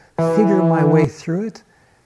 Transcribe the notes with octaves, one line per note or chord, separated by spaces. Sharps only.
E3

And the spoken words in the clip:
figure my way through it,